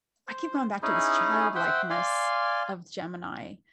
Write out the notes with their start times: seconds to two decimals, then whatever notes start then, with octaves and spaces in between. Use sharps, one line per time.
0.27 C5
0.82 C#4 D#4 E4 G#4
1.55 C5 E5 F#5 G5
1.90 D5 F5 G#5 C6